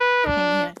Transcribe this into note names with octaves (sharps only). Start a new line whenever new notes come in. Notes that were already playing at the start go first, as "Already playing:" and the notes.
Already playing: B4
D4